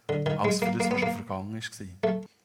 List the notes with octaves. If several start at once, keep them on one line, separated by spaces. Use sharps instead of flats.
D3
D#3
G#3
A#3
A#3
B3
A#3
A3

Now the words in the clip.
als für das, was schon vergangen war.